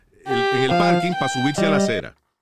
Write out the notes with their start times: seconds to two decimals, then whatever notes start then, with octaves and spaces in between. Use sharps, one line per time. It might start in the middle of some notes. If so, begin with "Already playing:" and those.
0.28 G4
0.71 F3 F5
1.15 G5
1.58 G3 D#5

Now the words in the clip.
el- en el parking para subirse a la acera.